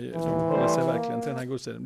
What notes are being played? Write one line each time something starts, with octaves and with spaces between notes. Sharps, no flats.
D#2 E3
G3 A3 C5
A#3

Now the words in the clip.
de håller sig verkligen till den här guldstriden.